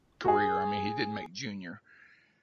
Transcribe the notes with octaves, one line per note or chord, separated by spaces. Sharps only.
F#4
G#4